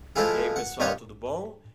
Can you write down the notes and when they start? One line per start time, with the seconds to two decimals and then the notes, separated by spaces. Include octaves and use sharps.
0.16 F3 G#3 A3 E4 F4 G#4
0.56 F#5
0.80 G2 D#4 F4 C#5 D#5 F#5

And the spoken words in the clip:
E aí, pessoal, tudo bom?